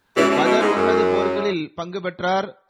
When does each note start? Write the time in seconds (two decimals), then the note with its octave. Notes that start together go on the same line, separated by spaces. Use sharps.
0.16 B2 E3 G#3 C#4 E4 G#4
0.30 B2 E3
0.45 B2
0.60 G#2
0.75 F#2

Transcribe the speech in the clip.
பதர் உஹது போர்களில் பங்கு பெற்றார்.